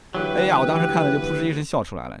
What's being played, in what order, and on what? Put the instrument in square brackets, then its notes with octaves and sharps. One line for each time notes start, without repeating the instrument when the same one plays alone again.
[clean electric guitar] D2 E3 F#3 [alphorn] G4 [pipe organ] B4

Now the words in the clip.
哎呀，我当时看了就扑哧一声笑出来了。